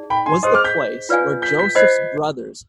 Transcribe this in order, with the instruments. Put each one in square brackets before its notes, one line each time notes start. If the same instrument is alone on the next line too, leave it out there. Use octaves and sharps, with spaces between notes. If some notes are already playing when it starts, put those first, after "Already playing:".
Already playing: [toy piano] D#4 G#4 D5
[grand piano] G5 B5
G#5 C6
[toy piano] G#4 C5 D#5 [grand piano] C6 D#6
[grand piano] D6 F6
G6 B6
[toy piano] F4 B4 D5 F5 G#5
[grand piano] G6 B6
G6 B6
[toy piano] C5 D#5 B5 [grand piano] G#6 C7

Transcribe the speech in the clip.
was the place where Joseph's brothers